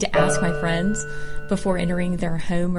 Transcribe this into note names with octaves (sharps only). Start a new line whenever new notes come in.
D3 D5 D#5 F#5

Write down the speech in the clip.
to ask my friends before entering their home